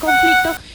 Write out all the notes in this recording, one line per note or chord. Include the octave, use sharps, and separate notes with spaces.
F#5